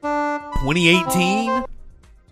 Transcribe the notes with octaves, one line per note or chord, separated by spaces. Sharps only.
D4
B5
E4
C4
C5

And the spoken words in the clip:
2018